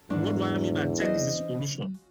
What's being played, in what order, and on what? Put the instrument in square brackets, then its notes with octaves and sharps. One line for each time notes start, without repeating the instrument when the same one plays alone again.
[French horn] E2 [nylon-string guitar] G#2 D4
[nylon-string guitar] E3 C5 D#5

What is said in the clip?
What do I mean by tech is the solution?